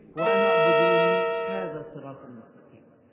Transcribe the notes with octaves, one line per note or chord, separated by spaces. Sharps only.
A#4 E5